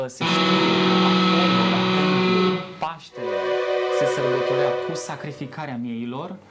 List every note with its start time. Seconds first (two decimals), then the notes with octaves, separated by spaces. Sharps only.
0.22 E3 F#3
3.09 F#4 B4 C5 D5 D#5